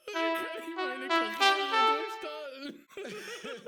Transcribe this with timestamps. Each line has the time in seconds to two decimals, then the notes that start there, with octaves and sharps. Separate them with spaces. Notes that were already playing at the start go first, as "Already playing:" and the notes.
0.15 E4
0.77 F#4
1.10 E4
1.40 G4
1.72 A4